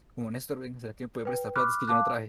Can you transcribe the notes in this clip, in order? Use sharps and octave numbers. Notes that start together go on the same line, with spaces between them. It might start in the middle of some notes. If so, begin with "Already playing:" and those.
B4 G5
B5 C#6 D6 F6 F#6
F5 A5 D6 F#6